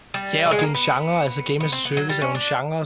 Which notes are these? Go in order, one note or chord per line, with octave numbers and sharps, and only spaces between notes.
G3
A3
G#3
B3
A#3
B3
B3
C4
B3
F#3
G3
C#4
D4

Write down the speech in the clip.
Ja, og det er en genre, altså Game as a Service er jo en genre,